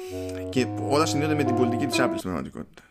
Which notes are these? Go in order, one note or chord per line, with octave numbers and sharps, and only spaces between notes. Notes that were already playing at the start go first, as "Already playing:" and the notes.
Already playing: F#4
F#2
G#2
F4
E4